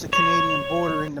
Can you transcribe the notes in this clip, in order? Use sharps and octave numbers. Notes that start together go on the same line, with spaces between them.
C#5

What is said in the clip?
the Canadian border into